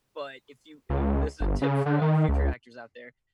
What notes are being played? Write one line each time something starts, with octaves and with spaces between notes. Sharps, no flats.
C#2
G1
C#3
D3
D#3
C#2